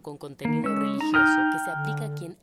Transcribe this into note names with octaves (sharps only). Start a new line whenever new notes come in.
D#3 A#3
G#3 C#4 E6
D#4 A#5
G5 A#5 D#6 F6
D3